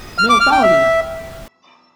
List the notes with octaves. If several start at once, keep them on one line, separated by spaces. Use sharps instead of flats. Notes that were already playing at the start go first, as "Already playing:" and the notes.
F6
D6
F6
G5
E5